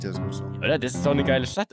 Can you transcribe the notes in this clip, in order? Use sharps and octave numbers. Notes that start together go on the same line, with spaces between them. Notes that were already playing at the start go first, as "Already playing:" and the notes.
Already playing: C2 C3 F3
F#2
G2
F2
E2
F#2
F2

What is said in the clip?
gut so. Ja, oder? Das ist doch eine geile Stadt.